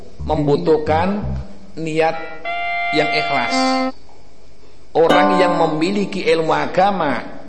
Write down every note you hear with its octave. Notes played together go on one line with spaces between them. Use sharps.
D2
D3
F3
A#5
F#2
E6
C2
A#4 E5
G4 F5
C4
D4 C5 F#5